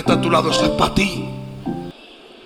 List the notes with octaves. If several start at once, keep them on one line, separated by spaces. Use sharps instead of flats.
C3 G3 C4 G5
C5
D3 A3 D4 D5
C3 G3 D4
D3 F3 C4 G5